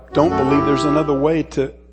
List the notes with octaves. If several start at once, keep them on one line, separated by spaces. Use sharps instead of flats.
F#2 F#4
A3 F#4 A4
A4
F#2 E4 G4